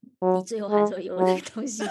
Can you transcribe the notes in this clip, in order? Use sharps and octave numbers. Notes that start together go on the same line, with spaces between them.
F#3
G#3
F#3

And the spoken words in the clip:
你最后还是会有那个东西，